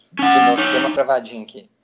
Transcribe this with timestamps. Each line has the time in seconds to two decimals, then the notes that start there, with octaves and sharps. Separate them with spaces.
0.19 C#4 F#5
0.58 D#4 C#5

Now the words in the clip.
de novo, que deu uma travadinha aqui.